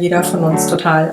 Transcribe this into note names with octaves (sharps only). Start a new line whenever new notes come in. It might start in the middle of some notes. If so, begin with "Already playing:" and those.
D3 F#3 A3
D3 F#3 A3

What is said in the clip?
jeder von uns total